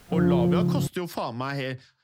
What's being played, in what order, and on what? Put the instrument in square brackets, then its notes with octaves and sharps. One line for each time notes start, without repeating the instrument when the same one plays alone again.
[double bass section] F2 C#3 F3
G#2 C#3